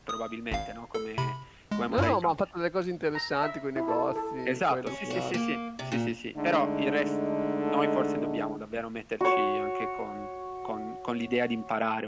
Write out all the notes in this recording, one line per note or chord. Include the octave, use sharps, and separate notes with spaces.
D#6
G#1 F5
A4
C3 B5
G#3
G2 E4
A#5
E5
E4
A4
A4
C#4
F#4
A#3
C3
A#2
D3 G#3 A3 D#4
F#4 C#5